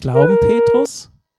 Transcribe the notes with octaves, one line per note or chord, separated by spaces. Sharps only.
A#4
B4
A#4